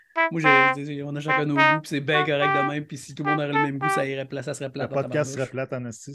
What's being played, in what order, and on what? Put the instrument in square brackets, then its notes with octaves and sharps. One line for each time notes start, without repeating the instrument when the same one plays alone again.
[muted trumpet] E4
C4
C4
D#4
F#4
G4
G4
A4
G4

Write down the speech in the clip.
Moi, j'ai- on a chacun nos goûts, puis c'est bien correct de même. Puis si tout le monde aurait le même goût, ça irait plat, ça serait plat. Le podcast serait plate en esti.